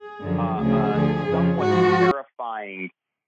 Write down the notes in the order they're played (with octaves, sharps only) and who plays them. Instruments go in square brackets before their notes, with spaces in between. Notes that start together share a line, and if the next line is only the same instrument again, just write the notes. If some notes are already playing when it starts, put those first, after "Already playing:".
Already playing: [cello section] G#4
F#2 D3 F3
D2 C#3 F3 G#4
D2 D3 F3
F2 C#3 F3
G#2 F3 F#4